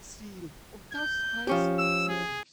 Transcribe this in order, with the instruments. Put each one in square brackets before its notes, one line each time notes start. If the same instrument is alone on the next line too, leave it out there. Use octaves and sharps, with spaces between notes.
[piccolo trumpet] G6
[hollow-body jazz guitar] F3 C#4 G4
[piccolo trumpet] E6
G#4